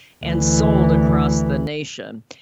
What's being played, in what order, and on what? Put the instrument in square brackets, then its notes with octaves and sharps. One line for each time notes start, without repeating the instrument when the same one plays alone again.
[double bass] D2 E3